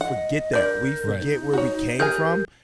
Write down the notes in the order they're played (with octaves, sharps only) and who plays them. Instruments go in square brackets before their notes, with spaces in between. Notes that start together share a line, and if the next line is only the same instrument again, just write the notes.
[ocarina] D#5 [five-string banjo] F#5
[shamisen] D3 D5 [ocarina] A#4 [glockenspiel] G6
[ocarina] D#4
[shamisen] F#4 C#5
[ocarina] G4 [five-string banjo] G#4 A#4 G#5 [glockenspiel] G6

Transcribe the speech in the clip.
forget that we Right. forget where we came from.